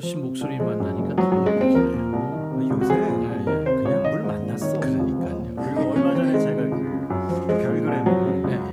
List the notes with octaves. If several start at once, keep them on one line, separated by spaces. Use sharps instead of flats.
F3
C3
C2
F3 G#3
F#2
F#1
F3 F#3
C#3 F#3
G#3
D#2
C4
F3 A#4
A#2
C2
D#3
C3
C#2
F#4
F3 G#4
A#2
C2
D#3 A#4
C3 C5
C#2 C#5
D#3 D#5
G#2
A#1
D#3 C#5
C3
C#2
F3
A#2
C2
C#3 D#4
D#2 C#4
F3 C4
D#3 G#3
C3
C#2
C#3
F#2
F3
F3 G#3
A#2
C2
F3 F#3
C#3
C#2